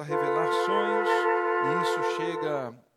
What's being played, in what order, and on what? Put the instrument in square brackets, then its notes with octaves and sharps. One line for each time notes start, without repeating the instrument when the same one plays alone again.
[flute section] F4 A4 B4